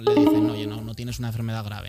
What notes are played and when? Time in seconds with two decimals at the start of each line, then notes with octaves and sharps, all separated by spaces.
0.07 G#4
0.17 D4
0.27 D#4